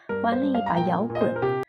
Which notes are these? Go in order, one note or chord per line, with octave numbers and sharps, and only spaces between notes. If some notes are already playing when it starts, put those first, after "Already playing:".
G2 A#4
C5
G2
F5
A#5
A#2 G5
A#2
D#5
C5
A#4
C3 G4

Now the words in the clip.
玩了一把摇滚，